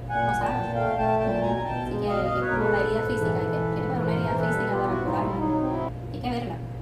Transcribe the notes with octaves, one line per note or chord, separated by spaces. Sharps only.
A#2 F#5 G#5
A#2
G5 A5
A#2
A3 F5 G5
A3 G5 A5
A#2 G5 A5
A5
B2 G#5 A#5
A#5
B2 G5 A5
G#3
B2 D#5 F5
D#5 F5
B2
B4 C#5
G#3 A#4
A4 B4
G#2
G#2
E3
E3
G#2
E3
B4
G#2 A#4 C5
E3
A4 B4
G3
B3 F4 G4
E4 F#4
G#2
D#4 F4
G3
E4
F#3 D#4
C4
E4